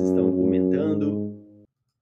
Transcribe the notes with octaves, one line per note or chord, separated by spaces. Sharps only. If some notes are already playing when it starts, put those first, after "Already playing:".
Already playing: F#2
F#2
G#2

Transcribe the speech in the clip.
estão comentando